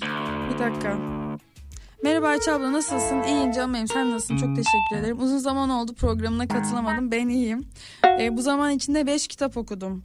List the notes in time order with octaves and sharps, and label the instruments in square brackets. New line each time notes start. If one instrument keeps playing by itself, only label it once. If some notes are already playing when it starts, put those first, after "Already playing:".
[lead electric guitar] D2
[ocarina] A4
[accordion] A#4
[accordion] F#2 A3 E4 [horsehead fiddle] A4 E5 [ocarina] F5
[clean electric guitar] A#4
C#3
A5
D#2
[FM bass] F2
[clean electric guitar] G#2 D#3 [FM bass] G#3
[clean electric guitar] D#4
[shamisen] F#4 F5